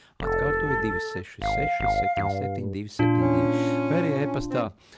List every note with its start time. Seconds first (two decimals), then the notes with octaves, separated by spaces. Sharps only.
0.20 F1 A4
1.42 G#1 F5
1.80 G#1
2.17 G2
2.99 A#2 D4 F4
3.21 C#4
4.51 C4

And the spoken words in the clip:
Atkārtoju 266, 77, 272. Vai arī e-pastā